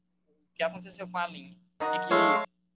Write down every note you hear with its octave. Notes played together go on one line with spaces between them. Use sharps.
D#3 D#4 F#4
G#3 A3 C#5 F5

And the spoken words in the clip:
o que aconteceu com a Aline. E que